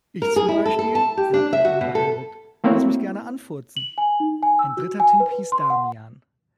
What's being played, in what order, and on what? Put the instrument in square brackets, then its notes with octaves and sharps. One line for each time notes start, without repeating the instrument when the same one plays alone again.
[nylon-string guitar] A#4
G#4
E4
A4
A4
A5
G4
D4
E5
F#4
B2
A4
[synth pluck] A3 A#3 C4 E4 F#4 C#5
[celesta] F#7
G#5
D#4
G#5
E6
F#4
G#5
B4
C6
F#5